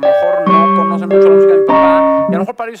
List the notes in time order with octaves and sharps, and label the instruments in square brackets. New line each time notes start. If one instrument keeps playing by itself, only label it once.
[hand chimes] D5 G5
[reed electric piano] G3 [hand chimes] C#5 C#6
[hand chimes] G4 D5
[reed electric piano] C#4 A#5 [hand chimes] D#5 C#6
[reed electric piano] G3